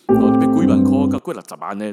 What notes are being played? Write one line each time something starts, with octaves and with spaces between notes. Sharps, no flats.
A2 A3 C4 G4
G2 F#3 C4